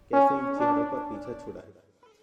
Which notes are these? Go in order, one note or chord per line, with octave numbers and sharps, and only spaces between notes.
C#4
D4